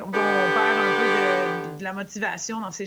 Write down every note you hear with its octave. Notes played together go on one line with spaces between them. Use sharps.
D3 B3 G4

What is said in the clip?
bon, on perd un peu de, la motivation dans ces